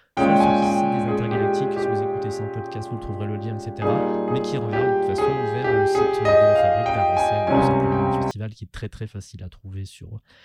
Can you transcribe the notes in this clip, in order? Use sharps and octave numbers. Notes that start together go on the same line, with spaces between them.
A#2 G#3 C#4 G5
G#5
G5
G#4
G4
G4
A#2 G3 A#3 D#4 G#4
G#4
G4
G#4
G4
G#4
D#5
F5
G5
G#5
C#2 C3 G3 C#4 G#5
G5